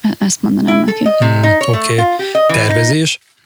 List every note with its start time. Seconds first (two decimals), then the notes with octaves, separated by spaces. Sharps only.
0.68 E4
0.88 A4
1.06 D#5
1.22 C3
1.43 D#4
1.61 C#5
1.73 A3
1.98 F4
2.19 G4
2.35 D#5
2.49 E3
2.69 D#4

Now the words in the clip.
ezt mondanám neki. Mm, Oké. Okay. Tervezés,